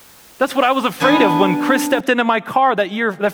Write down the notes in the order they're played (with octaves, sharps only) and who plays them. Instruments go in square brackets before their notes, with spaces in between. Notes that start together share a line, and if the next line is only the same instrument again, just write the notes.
[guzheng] B3 D4 G#5 A5